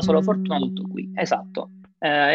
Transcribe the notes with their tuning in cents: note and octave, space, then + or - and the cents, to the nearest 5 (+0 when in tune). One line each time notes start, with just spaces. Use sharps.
F#3 +40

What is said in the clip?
solo fortuna, tutto qui. Esatto, uh, è